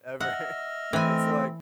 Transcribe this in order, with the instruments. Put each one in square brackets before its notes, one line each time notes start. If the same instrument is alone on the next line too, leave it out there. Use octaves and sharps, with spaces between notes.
[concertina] D#5 E5 F6 [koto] F#5
[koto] E3 G#5 [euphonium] A3 [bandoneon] C4